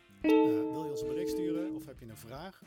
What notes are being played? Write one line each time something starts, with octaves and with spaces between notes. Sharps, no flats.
D#4 A4